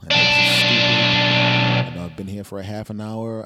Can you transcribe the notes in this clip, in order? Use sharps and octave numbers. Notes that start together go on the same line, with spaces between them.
B1 D4